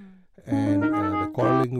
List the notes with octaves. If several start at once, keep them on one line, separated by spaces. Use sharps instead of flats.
C#4
D4
D#4 A#4
G#4
A4
G#4
E4 G4